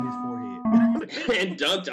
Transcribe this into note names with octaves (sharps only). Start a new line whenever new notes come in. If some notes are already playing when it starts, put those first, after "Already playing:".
Already playing: B3
A3
A#3